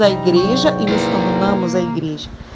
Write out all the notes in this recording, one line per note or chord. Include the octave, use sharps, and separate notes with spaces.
C3 F#3 G3 D#4 A#5
E2 G#2 G5 C#6
A#3 E4 B4 C5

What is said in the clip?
a igreja e nos tornamos a igreja.